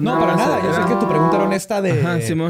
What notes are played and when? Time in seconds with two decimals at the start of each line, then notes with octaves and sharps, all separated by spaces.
0.10 E3 E4 F#4
0.46 G2
0.81 G3 F4 G4
1.05 E4 F#4
1.17 E3
1.29 D#4 F4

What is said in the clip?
No, para más nada. Yo sé que tu pregunta era honesta de, Ajá,